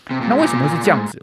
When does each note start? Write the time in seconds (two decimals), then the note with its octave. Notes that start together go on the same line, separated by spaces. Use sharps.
0.11 C3
0.21 A#2
0.30 G#2
0.39 A#2
0.84 G#2